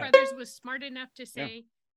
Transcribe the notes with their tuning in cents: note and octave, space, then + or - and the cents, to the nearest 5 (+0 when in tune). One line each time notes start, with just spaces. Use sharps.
C#5 -45